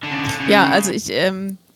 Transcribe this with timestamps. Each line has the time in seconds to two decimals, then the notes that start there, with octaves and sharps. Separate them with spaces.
0.03 D3
0.11 C#3
0.19 D3
0.40 C#3